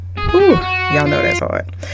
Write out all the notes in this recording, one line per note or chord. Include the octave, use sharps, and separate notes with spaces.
G#4
G#4
G4
F#4
F#4
F4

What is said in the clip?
Whew. Y'all know that's hard.